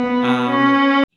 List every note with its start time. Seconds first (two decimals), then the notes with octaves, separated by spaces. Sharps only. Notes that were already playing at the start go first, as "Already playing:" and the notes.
Already playing: B3
0.50 C#4